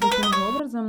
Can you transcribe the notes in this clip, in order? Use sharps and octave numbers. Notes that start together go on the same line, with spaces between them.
A#4
B4
D#5
C#5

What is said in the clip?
таким же образом